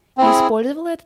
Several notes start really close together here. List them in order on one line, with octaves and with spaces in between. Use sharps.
C4 E4 G#4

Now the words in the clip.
и использовала это.